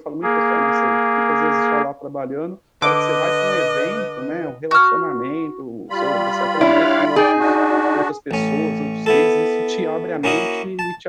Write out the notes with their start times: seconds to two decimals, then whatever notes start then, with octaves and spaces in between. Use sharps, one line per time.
0.22 A#3 G#4
2.82 D3 B4 D#5 D6
4.71 F#4 F6
5.90 G3 F4 B5
6.61 D4 E4 C#5 F5
7.16 D#4 G#4 D5 G5
7.39 D4 F#4
8.31 A1 C#4
9.06 B3 E4 A4
10.24 A#3 C#4 E4 F#4 D#5
10.79 A5